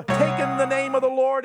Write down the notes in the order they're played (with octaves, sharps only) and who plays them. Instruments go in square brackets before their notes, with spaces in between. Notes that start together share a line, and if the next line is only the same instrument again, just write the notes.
[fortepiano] C2 C#5 [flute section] F#5 D#6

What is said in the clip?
taken the name of the Lord